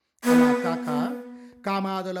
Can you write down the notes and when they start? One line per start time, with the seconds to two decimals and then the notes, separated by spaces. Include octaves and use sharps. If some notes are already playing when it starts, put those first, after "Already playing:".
0.24 B3
0.85 B3